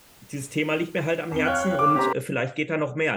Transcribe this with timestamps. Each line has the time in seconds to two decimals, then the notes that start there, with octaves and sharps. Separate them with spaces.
1.32 F2 G7
1.45 C#5 F5 G5 F6 F#6
1.79 D6
1.94 C#4 G4 C5 A#5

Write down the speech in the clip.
dieses Thema liegt mir halt am Herzen und äh, vielleicht geht da noch mehr.